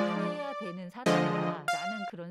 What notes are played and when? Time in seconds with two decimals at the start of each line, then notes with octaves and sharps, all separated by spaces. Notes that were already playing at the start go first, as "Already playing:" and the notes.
Already playing: F3 G#3 D5
1.06 D3 F3 G#3 D#5
1.68 F5